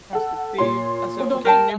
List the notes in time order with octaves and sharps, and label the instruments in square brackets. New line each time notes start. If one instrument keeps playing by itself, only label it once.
[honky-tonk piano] A4 F#5
A#2 C#5 C6
[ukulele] A#4 G5 A5